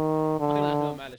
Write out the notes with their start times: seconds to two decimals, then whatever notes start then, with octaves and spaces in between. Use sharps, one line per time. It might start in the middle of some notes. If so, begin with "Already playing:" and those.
Already playing: D#3
0.40 D3